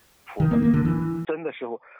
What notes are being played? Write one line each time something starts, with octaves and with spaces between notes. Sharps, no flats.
D#3
A#3
A#3
D3
E3